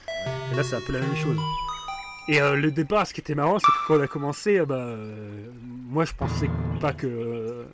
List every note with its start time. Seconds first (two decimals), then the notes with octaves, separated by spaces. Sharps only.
0.08 E5
0.26 C3
0.54 F#4
1.02 D#3
1.38 B5
1.69 D#6
1.88 G5
3.64 D6 E6
6.21 E2 A#2 D3